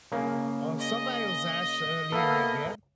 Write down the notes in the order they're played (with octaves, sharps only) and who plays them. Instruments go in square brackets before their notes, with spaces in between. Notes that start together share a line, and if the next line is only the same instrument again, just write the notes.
[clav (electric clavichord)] C#3 A#3
[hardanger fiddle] D#5
[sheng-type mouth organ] A#3 B3 B4 [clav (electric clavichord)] A4 E5 F5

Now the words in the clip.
a szabályozás lényege,